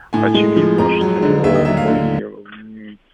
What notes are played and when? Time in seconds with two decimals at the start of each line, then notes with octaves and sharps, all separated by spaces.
0.13 A2 G#5
0.34 G#3
0.56 F3
0.78 F2 A#5
1.01 F#3
1.22 D3
1.44 D#2 E5
1.55 D#5
1.65 F#3 E5
1.77 F5
1.87 D3